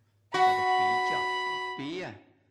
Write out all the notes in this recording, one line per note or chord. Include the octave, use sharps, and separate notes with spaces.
F#4 B5